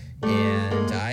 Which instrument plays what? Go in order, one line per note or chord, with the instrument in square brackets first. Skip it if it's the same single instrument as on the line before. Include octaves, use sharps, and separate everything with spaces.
[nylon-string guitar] G3 A3
G#3 A#3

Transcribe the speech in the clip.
And I